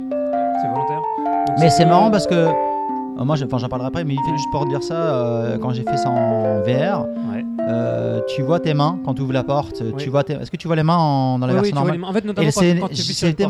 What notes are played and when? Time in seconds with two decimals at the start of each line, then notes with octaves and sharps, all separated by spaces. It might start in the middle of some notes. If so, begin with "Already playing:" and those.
Already playing: C4
0.11 D5
0.33 C4 F5
0.55 G5
0.76 A4 A#5
1.04 A5
1.18 D4
1.26 F5
1.33 G5
1.61 A4 F5
1.89 E5
2.03 D4
2.19 D5
2.26 C5
2.33 D5
2.46 G4 A5
2.89 C4
3.32 G4
3.75 C4
4.16 D4 A#5
4.60 F4
5.02 A4
5.45 A3
5.87 F4 F5
6.16 E5
6.31 A4
6.44 C5
6.73 A#3 D5
7.16 A#3
7.58 E4 E5
7.86 D5
8.00 G4
8.15 C5
8.43 C4
8.86 C4
9.29 E4
9.72 G4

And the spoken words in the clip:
C'est volontaire. Donc, Mais c'est marrant parce que. euh, Moi, j'en parlerai après, mais il fait Ouais. juste pour dire ça, euh, quand j'ai fait ça en VR, Ouais. euh, tu vois tes mains quand tu ouvres la porte. Tu vois tes... Est-ce que tu vois les mains en- dans la version normale. En fait, notamment quand, c'est quand tu porte.